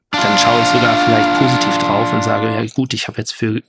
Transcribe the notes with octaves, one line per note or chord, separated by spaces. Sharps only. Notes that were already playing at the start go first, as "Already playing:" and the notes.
D4 F4 F5